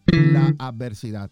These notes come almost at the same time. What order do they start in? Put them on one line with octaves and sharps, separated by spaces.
F3 E3 D3